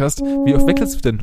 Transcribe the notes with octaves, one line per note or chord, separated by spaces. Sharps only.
C#4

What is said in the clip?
hast. Wie oft wechselst du denn?